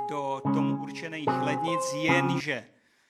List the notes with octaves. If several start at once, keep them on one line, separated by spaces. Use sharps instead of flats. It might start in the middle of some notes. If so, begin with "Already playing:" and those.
Already playing: G#4
C#3 G#3 C#4
C3 F#3 C4 G#4
C5
C#3 F3 C4 G#4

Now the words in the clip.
do tomu určených lednic, jenže